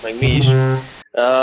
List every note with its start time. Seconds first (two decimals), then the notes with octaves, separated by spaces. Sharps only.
0.22 B2
0.27 E2
0.33 D3
0.38 C#3
0.44 C3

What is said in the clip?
meg mi is.